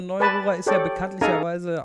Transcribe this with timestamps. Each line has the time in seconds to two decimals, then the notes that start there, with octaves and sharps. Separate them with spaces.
0.20 B4 D5 G#5 A5 B5
0.66 G4 A4 C#5 D5 G5
1.21 D#4 G#4 A4 F5 G#5 A#5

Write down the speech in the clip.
Neururer ist ja bekanntlicherweise